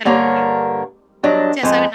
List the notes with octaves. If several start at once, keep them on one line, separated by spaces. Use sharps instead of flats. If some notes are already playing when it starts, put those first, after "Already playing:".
G2 D3 A#3 A#4 C#5
G2 F#3 D4 D#5
F2 G#3